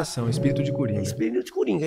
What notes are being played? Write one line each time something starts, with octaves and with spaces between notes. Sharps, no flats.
B2
D3
F#3
C#3